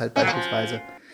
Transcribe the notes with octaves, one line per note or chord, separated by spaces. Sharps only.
C#4
F#3
A#3
F3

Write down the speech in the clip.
halt beispielsweise